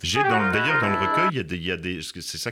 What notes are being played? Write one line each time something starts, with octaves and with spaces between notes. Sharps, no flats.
G#4
G4
F#4
C2 D#4 F4
G#3 E4 F#4
C2 D#4 F4
B2 D4 E4
C2
G#3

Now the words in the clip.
J'ai d'ailleurs dans le recueil, il y a des, il y a des c'est ça